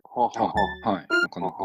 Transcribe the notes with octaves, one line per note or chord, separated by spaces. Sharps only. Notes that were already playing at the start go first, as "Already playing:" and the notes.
D2 F#3 A6
E4 F4 F6